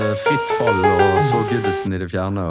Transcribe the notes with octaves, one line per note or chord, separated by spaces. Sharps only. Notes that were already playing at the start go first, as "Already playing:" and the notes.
C#5
A#4
A4
A#4
G#4
G4
G#4
G#4
G4
G4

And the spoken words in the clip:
fritt fall og så mm. Goodison i det fjerne.